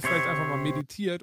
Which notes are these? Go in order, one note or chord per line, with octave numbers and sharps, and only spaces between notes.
C3 C5 C#5 E5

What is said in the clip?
vielleicht einfach mal meditiert